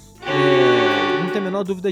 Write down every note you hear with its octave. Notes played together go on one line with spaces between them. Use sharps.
D3 C#4 F#4 G4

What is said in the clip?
é, não tem a menor dúvida